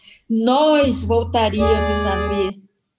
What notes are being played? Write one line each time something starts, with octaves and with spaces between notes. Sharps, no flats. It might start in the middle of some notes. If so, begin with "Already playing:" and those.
F2
D#2 G#4 D5